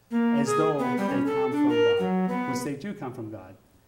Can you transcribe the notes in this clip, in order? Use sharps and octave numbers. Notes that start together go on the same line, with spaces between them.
A#3
G#4
B3
G3
C#4
A4
D4
A#4
F#3
B3